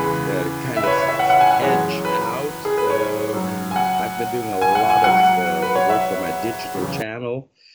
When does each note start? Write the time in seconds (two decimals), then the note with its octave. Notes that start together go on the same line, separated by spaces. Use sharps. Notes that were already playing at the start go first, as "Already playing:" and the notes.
Already playing: E2 C#3 E3 G#3 B4
0.77 E5
0.84 B4
0.87 C#5
0.98 C#5
1.08 E5
1.19 F#5
1.30 F#5
1.40 G#5
1.51 F#5
1.62 F#2 E3 G#3 C#5
2.05 B4
2.65 G#4
2.78 B4
2.90 C#5
3.33 F#2 F#3
3.71 G#5
3.76 F#5
4.62 G#5
4.75 F#5
4.90 G#5
5.04 G#2 F#3 F#5
5.62 B4
5.76 C#5
5.90 E5
6.75 E2 C#3 F#3